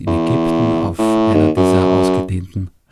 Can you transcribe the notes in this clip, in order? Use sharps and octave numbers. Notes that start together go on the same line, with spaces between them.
E2
A2
D#2
F#2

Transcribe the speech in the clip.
in Ägypten auf einer dieser ausgedehnten